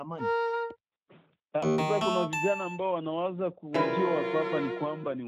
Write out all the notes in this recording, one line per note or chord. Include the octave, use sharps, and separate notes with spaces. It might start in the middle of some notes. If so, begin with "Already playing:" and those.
A#4
D#2
D#3
A3
A5
C#3 E3 F#3 G3 E4 F4 A#4 B4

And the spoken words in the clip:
amani? Sasa kuna vijana ambao wanawaza ujio wa papa ni kwamba ni